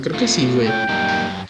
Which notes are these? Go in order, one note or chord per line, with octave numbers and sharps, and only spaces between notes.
A3 F4
E4 C#5 G5
F#2 G3 A#3 D#4 G4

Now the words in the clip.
Creo que sí, güey.